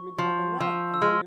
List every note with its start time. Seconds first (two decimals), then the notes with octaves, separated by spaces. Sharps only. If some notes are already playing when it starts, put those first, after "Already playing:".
Already playing: C#6
0.18 F3
0.60 F3 E6
0.94 E6
1.02 G#3 F6